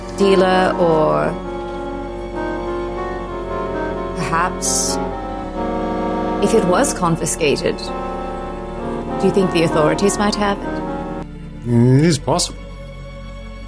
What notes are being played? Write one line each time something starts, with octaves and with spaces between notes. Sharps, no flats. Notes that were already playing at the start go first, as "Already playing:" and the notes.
Already playing: A#2 F#3
F4
D#4
C4
A#2 F3 C#4
D#4
F4
F#4
F2 C3 F#3 F4
F4
D#4
F4
F#4
F4
C4
C#4
G#2 F#3 C4
A#3
A#2 F#3
C4
D#2 C#3 F3 A#3
C4
F#4
D#4
F#4
F4
D#2 D#3 F#3 D#4
C#4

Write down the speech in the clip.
dealer or perhaps if it was confiscated, do you think the authorities might have it? It is possible.